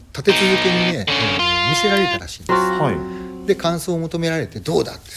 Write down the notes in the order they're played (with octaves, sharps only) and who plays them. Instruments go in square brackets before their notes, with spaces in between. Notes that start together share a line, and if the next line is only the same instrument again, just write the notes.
[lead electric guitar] B2 D#4
D3 C#4
F4
[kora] F#3 C4 F4 F#4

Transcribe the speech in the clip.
立て続けにね、えー見せられたらしいんです。はい。で感想を求められて「どうだ?」って